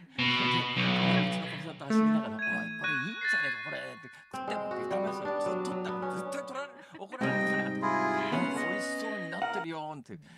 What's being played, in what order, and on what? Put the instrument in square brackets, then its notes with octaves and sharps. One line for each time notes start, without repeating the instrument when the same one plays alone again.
[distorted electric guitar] B2
B1
[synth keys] A3
[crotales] G#6 D#7
C#6 F#6 G#6 A#6 D#7
A6 A#6 C7
[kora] C4
G#3
F#4
G3
B3
D4
F#3
F#3
B3
C#4
[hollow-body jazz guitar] G#2 C3 G3 [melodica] D#5 G5
[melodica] E4 F4 G#4
[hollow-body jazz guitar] B3 C#4 [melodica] F#5
[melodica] D#5
[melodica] A#4 [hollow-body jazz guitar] F#5